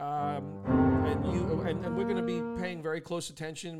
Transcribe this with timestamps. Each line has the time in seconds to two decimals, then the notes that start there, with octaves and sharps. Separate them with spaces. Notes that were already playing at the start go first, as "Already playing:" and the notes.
0.16 G2
0.66 G1 E2 C3 D#3 A3 C4
1.22 D#2 A#2 F#3 G3
1.83 A#3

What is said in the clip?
Um, and you and, and we're going to be paying very close attention.